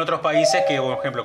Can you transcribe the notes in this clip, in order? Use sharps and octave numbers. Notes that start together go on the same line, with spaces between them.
E5
D#5
G5
C#5